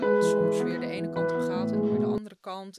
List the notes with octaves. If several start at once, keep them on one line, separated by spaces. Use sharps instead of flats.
G#3 B4
E3
E3
B3
B3
E3
E3 B4
B3
A2
G#3
B2